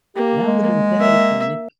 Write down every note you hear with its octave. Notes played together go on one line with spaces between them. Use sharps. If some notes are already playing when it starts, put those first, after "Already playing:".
A#3 G4
G#3
A#3 E5